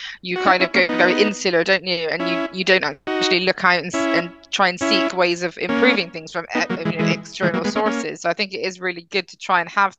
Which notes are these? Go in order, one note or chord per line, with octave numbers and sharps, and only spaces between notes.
F#4
C#4 E4
C#4 E4
A#3 C#4
B3 D#4
C#4 E4
D#4 F#4
C#4 E4
C#4 E4
A#3 C#4
B3 D#4
F#3 A#3
E3 G#3
E3 G#3
E3 G#3
F#3 A#3
G#3 B3
A#3 C#4
A#3 C#4